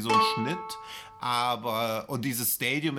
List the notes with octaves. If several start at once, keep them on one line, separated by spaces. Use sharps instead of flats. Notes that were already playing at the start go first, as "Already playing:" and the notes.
A4 C#6